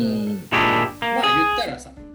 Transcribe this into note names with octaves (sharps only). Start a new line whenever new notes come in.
A#2 D#3 G#3 D4 E4 G4
A#3
G#4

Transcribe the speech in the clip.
うんまあ言ったらさ